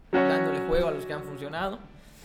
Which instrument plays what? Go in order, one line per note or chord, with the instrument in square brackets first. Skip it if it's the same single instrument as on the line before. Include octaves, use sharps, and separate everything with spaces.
[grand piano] F#3 C#4 F#4 C#5